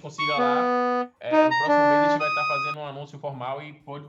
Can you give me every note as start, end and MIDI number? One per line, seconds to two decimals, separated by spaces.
0.19 0.38 85
0.38 1.01 59
1.32 1.47 63
1.51 1.66 82
1.68 2.15 62
2.20 2.71 87